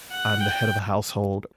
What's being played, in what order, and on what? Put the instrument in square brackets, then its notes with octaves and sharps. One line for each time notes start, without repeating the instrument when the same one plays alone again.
[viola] F#5
G5